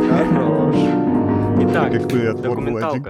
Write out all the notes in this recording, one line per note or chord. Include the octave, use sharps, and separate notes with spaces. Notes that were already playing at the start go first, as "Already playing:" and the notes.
Already playing: F#3 B3 D#4 G#4
F3
F3
D#3
D3
B2 F#3 D4 F4
F#2
G#2
G#2
A#2
B2
D3 F#3 B3 F4 G#4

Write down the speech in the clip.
Хорош. Итак, как мы от Формулы 1 документалка.